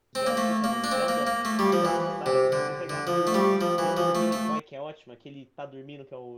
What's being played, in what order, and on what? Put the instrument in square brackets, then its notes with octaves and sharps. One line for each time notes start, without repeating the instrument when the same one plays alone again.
[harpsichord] C4
A#3
A3
A#3
D4
C4
A#3
A#3
A3
G3
F3
E3
C3
D3
D3
F3
A3
G3
F3
E3
F3
A3
A3